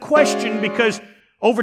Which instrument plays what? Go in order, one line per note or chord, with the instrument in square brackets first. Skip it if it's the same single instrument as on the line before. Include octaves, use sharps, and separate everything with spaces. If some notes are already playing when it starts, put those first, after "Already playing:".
[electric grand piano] G#3 C#4 F#4 C#5 D5 F5